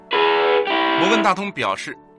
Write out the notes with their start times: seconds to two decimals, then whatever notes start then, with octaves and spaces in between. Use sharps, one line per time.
0.13 G#4 B4
0.67 E4 G4